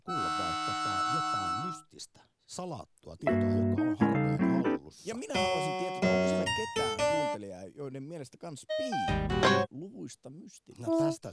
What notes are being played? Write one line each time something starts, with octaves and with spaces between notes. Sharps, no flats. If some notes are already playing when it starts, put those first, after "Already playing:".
D#3 F#5 E6
G2 A#3 F#4 E5
D#4
A2 G#3 C#4 E4 A#4 G#5
C#3 G3 D#4 A4 F5
F#3 A3 C4 D#4 E4
B3 C#4 D#4 G4 A4 B4
F#3
F#2
A#5
A4
D4
D#5
G5
G#1 D#2 G#2 G3 D#5
A#2 G3 F#4
G#2 C3 F#3 G3 C5 C#5
E4